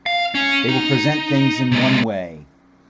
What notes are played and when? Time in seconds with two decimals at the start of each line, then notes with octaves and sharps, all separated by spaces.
0.06 F5
0.35 C#4
0.69 D#4
1.72 C3 G#3